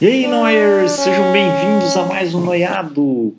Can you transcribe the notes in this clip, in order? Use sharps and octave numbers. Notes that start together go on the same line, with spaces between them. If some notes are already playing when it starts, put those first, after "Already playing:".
D4
C#4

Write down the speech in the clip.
E aí, Noyers, sejam bem-vindos a mais um Noiado.